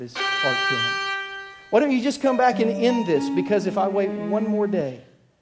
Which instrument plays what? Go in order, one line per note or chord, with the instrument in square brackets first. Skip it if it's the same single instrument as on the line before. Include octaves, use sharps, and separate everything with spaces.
[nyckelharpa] G4 G5
[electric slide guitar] D#5
G3
A#5
C#4
[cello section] G#3